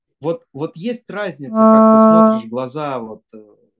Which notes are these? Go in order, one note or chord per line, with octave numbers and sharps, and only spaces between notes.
A3